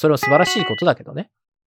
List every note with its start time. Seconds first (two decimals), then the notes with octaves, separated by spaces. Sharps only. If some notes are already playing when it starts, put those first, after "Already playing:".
0.23 G#4 B6
0.43 G#4
0.47 F#4 F#7
0.59 F#4